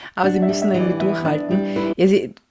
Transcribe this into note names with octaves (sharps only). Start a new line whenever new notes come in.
D4 F#5
E5
G3
E5
E3
D5
B3 E5
D4
G3
E4 B4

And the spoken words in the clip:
aber sie müssen irgendwie durchhalten. Ja, sie,